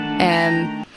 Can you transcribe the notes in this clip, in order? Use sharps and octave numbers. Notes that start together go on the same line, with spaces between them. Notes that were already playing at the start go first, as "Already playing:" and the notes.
Already playing: D#3 A3 D4 F#5 A5
G5 A#5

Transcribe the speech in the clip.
Eh,